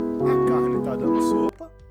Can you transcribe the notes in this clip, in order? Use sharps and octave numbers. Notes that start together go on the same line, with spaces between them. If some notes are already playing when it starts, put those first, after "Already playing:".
Already playing: G#3 B3 E4
C#3 F#4
B3
G#3
B3 E4
G#3